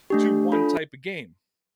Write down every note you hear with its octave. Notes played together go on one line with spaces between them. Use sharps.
A3 D4 G4
D4 F4 A4 B5